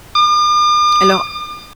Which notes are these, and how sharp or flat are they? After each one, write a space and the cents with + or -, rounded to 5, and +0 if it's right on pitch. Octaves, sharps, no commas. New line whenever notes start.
D6 +45